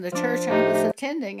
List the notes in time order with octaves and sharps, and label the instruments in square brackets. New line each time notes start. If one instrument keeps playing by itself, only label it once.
[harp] F3 D4
[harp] A2 [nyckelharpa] D#4 G4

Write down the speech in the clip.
the church I was attending